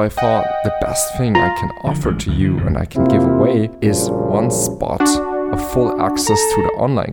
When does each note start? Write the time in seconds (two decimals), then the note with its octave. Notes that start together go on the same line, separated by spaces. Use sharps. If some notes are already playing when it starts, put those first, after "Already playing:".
0.17 D#5 F#5 G5
1.35 F4 A#5
1.87 D3 F3
2.04 A1 G#3
2.28 D2 D3 D#3
2.41 D3 E3
2.58 G1 F2 B2 E3
2.96 C3 A#3 C4 E4 F4
3.84 A#1 F#2 A#2 C#3 F3 G3
5.00 D4 F#4
6.27 A4 A#5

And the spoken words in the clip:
I thought the best thing I can offer to you and I can give away is one spot of full access to the online